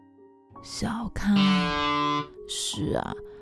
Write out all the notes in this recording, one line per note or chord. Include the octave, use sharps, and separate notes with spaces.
D3